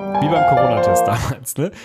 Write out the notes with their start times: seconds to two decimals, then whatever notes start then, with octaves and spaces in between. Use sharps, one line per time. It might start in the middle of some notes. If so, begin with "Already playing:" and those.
Already playing: G3 G5
0.15 F3 G#5
0.36 F5
0.45 F3
0.57 D5
0.77 A#3 C5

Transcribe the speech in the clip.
Wie beim Corona-Test damals, ne?